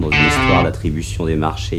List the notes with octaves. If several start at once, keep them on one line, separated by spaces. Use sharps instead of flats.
D3
C3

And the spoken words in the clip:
dans une histoire d'attribution des marchés.